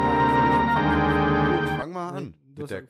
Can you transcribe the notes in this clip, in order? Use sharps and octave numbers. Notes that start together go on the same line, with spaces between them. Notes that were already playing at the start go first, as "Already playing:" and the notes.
Already playing: D2 C3 G3 A#3 A#5
F5
D#2 D3 G#3 G5